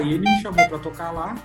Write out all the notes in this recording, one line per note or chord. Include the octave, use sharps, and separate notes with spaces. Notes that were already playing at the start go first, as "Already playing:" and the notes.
G5
F5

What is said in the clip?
E ele me chamou para tocar lá.